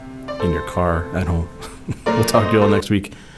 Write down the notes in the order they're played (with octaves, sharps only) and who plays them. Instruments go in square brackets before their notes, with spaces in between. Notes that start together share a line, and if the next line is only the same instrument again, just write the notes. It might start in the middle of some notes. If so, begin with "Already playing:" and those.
Already playing: [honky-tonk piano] C3
D5
A4 C5
A#2 F#3 A3 A#4 D5
C5 D#5
A4 C5